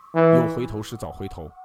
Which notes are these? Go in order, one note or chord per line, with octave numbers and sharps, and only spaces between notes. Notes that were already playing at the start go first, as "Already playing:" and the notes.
E3